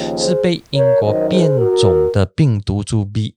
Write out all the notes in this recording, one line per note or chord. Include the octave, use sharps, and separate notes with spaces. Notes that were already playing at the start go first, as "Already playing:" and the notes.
Already playing: D#2 C#3 F3
G#4 C5
A#4 C#5
F#2 D#3 F#3 C5 D#5
G#4 C5
F#4 A#4